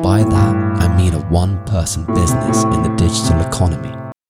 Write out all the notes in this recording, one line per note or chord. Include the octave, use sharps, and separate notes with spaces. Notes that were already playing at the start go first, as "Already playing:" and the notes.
Already playing: E3
A2
G2
A2
C3
A2
C3